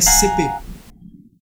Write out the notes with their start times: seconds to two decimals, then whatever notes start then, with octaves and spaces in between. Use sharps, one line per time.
0.06 F5 F#5 G#5 A#5